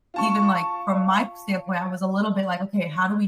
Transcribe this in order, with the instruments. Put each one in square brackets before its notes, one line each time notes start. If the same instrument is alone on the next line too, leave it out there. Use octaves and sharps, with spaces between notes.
[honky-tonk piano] F4 A5 C#6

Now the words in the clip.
even like from my standpoint i was a little bit like okay how do we